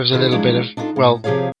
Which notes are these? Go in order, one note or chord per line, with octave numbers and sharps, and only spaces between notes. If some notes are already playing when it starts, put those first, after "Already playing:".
D#3 F4 G#4 B4
F3 F#3 G#3 D4 E4
D4 D#4 F4 G#4 A4
A2
C3 F3 G4 G#4 C#5 F5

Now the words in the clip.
was a little bit of well,